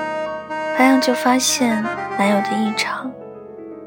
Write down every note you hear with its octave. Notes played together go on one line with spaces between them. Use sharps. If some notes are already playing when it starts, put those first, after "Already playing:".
Already playing: D#4
D#4
D#4
D4
D#4
F4
G4
G4
A4
G4
A4